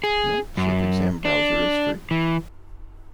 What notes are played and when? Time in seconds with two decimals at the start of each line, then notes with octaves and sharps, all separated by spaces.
0.04 G#4
0.57 F#2
1.25 D4
2.11 E3